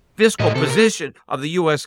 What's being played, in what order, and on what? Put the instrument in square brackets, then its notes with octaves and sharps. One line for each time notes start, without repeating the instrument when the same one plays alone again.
[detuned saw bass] A2 [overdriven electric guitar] G3 D#5
[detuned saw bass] C3 [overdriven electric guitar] A4
[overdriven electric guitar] A#4